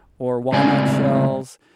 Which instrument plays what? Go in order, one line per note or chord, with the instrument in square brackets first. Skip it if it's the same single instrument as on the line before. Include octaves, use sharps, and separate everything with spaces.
[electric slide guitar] A2 C#3 G#3 C4 D5 G#5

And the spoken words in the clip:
or walnut shells,